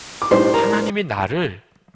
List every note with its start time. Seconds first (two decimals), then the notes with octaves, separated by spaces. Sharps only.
0.22 D6
0.31 A2 G3 D4 C5 C6
0.54 A#4 A#5